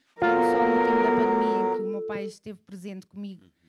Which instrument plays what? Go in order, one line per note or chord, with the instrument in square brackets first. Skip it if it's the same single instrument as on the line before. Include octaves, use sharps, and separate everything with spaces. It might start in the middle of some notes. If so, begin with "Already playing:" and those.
[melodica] F#3 [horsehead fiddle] B3 A#4 [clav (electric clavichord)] F4 [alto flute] A4